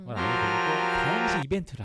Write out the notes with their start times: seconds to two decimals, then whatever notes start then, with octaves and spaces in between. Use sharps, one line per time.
0.16 F3 F#3 F4 G4 A#4 F6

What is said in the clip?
그걸 알려보려고 사행시 이벤트를